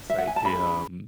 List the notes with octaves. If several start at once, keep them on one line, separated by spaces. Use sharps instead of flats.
E5
F#5
G#5
A5
C#4 G#4 B4 B5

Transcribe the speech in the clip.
Ça a été, euh,